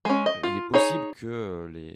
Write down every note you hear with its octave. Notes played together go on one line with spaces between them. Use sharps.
G#3 C#4
D#5
F4
D#4 G#4 C#5